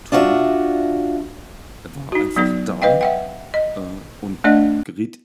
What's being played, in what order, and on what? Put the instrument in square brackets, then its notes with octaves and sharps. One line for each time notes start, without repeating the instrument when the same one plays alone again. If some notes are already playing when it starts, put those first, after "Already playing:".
[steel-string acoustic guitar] D4 F4 F#4 B4 E5
[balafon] D#4 F#4
F#3 B3 D#4 D5
B4 D#5 F5 G5
E5 F#5 G5
D#5
A3 D4 D5 D#5 F#5